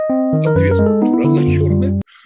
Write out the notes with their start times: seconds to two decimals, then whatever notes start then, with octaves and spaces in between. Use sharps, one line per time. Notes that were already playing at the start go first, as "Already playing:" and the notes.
Already playing: D#5
0.10 C4
0.33 D#3
0.47 A#4
0.56 F#2 B4
0.71 A#4
0.79 G#3
0.86 A4
1.02 B3 D#4
1.14 E4
1.24 D3 E4
1.37 F4
1.47 F#2
1.70 G3